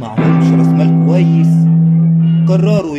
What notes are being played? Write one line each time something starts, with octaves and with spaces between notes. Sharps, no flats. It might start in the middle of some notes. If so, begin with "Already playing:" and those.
E3 C4 G4 A4